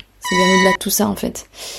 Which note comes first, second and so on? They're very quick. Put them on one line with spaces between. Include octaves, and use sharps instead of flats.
B5 A#6 C#7 B6